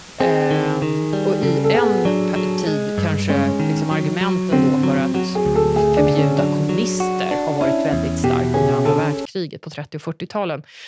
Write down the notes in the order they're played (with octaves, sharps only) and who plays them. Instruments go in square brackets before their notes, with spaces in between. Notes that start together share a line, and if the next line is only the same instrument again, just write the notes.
[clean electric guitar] C4 [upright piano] G#4
[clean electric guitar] D#3
D#3
G3
[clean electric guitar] C#3 [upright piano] A4
[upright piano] A4
[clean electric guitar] B3 [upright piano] G#4
[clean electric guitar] F#3 [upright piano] D4
[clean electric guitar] F#3
G#3
G2
[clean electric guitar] G#3 [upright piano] C#4
[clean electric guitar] D#3
F#3
F#3
[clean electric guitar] D3 [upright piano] C4
[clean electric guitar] F#3
[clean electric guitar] F#3 [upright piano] F#4
[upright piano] G#4
[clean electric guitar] D2
[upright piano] A4
[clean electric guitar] A3 [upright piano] G#4
[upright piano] D4
[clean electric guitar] D3
[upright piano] C#4
[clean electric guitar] F#3 [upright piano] D4
[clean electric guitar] F#3
F#4
D4
[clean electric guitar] C#4 [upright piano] E4
[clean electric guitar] E2
[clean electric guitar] B2 [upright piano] G4
[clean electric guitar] C#4 [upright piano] G#4
[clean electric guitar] D3 [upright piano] A4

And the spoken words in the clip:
Eh, och I en tid kanske liksom argumenten då för att förbjuda kommunister har varit väldigt stark under andra världskriget på 30 och 40-talen.